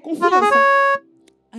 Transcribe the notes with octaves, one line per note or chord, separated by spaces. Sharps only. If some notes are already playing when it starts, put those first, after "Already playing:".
F4
F#4
G#4
C#5